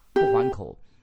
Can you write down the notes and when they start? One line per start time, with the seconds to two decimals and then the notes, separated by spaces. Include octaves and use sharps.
0.16 G4